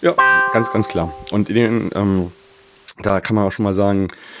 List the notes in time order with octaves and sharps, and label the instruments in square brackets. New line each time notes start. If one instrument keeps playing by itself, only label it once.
[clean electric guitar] G4 C5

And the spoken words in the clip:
Ja, ganz, ganz klar. Und in den, ähm, da kann man auch schon mal sagen,